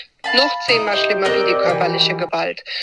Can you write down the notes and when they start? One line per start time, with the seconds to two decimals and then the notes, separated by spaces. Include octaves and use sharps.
0.24 F5 A5 B5
0.68 D#4 E4
0.93 G4 C5
1.25 C4 A#4 D5 D#5 F#6
1.69 E3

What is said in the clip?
noch zehnmal schlimmer wie die körperliche Gewalt.